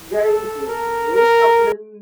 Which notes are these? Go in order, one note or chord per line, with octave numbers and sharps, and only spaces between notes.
A4
A#4
A#4